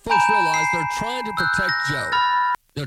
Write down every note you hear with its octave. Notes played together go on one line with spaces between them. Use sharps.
G#5 A#5 B5 G6 D7 E7
C7
E6 F#6 G6
A#6
B5 F6 A6